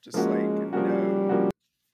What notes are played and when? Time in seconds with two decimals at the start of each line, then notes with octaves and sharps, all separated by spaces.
0.14 F3 G#3 A#3 C#4 F#4
0.72 F3 G3 A#3 C#4 F#4
1.29 F3 A#3 C#4 F#4